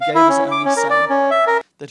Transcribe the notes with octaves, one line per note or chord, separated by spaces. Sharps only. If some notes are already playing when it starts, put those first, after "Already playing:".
F5
E4
C#4
D6
C#4
A#4
D5
C#4
E5
A#4